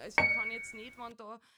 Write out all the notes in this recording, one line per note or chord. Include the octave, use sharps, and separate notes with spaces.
C#7